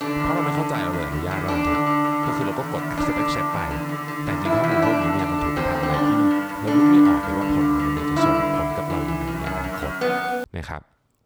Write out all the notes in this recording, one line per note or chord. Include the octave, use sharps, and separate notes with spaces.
D3 D4
E2
D3
D3
E2
E2
D3
E2
D3 D4
D3
D3
D3
E2
E2
D3
E2
E2 D4
D3
E2
E2
D3
D3
D3
E2
E2 E4
E2
E4
E2 D4
D3
D3 D4
D3
E2 C4
D3
C4
G2 D4
G2
G2
G2
D3 D4
G2
G2
G2
D3
G2
D3
D3
G2 E4
D3
D3
D3
E3
E3
F#2
F#2
F#2
F#2
F#2 B3